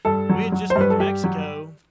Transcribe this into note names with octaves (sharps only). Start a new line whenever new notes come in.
G2 A4
F#3
F#3
C5
G2
B4
A4
G2 G4
F#3